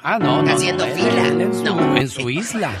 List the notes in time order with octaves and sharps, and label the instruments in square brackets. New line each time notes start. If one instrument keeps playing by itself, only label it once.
[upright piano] D3 F#3 A3
A#2 F#3 A#3
D3 F#3 A3 C4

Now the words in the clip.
Ah, no, no, Haciendo no. Él, fila. él en su, No. en su isla.